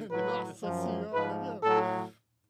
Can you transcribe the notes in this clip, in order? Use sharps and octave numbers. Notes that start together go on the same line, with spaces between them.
A2 F#3 B4
F#2 F3
G#2 F3 B4
A2 F#3 A4